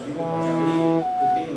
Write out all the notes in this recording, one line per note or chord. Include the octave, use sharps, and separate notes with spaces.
E3
F#5